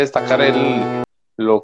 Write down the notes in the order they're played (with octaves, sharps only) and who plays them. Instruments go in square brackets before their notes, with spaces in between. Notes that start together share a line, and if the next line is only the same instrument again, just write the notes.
[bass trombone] B2 [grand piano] F#4 A4
[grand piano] E4 G#4
F#4 A4
G#4 B4
F#4 A4
F#4 A4